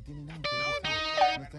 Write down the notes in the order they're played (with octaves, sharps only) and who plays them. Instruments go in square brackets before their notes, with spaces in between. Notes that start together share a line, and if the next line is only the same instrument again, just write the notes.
[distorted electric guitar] D5
D#4
[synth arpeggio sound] D5 F#5